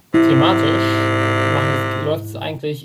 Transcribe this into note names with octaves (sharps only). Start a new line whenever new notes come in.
G#2 C3 E4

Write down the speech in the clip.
Thematisch machen läuft es eigentlich,